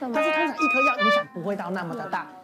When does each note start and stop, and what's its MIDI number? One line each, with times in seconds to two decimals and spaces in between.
0.13 0.43 63
0.58 0.89 87
0.95 1.16 74